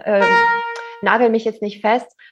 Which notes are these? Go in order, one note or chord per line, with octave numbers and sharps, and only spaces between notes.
A#4